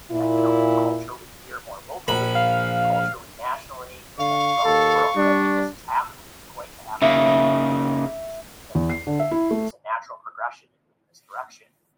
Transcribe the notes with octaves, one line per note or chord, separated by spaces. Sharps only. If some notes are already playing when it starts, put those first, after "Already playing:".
A#2 E4
A#1 B5
F5
D3 F5 C#6
D#2 A4 C#6
G3 D4
C#3 A#3 D#4 E5
E2
C7
D3
E5
E4
A3